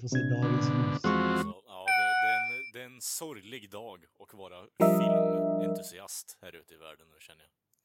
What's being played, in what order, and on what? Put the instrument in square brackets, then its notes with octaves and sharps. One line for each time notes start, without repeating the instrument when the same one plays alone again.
[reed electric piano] C3 D4 G#6
[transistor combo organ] B2 D3
[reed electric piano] E2 G#3 C#6 [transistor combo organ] F3 C4 F#4
[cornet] F#5 [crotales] D7
[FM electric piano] F3 G3 D4 A#4 D#5 E5